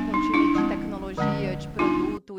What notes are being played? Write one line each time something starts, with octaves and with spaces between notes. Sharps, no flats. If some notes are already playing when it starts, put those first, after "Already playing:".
Already playing: G3 B3 D4
D#4
D4 E4
F3 G#3 C4
D3 F3 G#3 C#4
G3 B3 D4 D#4 F4